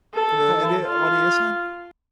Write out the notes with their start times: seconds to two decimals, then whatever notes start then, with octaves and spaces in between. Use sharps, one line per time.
0.14 A4
0.85 F4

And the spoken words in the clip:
Den Øh, er det Ronny Essering?